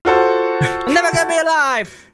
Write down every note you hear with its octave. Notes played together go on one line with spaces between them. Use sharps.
F4 F#4 A4 C5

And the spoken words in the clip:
Never get me alive!